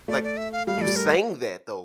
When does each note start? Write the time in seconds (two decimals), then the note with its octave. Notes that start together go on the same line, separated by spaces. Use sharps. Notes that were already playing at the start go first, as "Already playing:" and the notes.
0.08 A3 D5
0.24 D5
0.37 E5
0.52 F5
0.67 G3 F5
0.77 A3 D5
0.87 G3
0.96 A#4